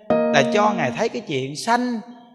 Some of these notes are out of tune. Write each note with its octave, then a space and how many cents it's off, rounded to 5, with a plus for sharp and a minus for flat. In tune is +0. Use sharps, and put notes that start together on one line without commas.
A#3 +0 D#5 +0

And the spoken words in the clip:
là cho ngài thấy cái chuyện sanh,